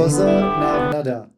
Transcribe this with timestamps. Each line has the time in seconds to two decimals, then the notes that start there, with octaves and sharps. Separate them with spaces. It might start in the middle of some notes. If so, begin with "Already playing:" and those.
Already playing: D3
0.08 B3
0.24 E4
0.39 G4
0.54 D3
0.70 B3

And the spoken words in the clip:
Pozor, návnada.